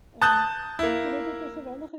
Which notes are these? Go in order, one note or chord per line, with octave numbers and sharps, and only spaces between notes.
A5 D#6 F#6 G6 A6
A#3 E4